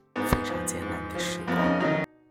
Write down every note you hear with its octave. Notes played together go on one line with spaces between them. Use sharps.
G#2 B3
F3
G#2
F3
F2 B3
D#4
C#4
D#3 F#3 D#4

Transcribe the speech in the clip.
非常艰难的时光，